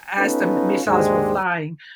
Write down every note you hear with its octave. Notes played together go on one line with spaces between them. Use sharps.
B3 C#4 D#4 F4 A4 B4
D#2 G#2 G#3 D4 G4 C5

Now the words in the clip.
as the missiles were flying